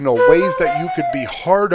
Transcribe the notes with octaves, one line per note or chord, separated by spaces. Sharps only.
B4
C5
F5
F#5
F#5
F5
E5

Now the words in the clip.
know, ways that you could be hard